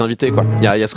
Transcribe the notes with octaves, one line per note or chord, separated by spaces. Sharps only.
A2 C#3
D3
D#3
E3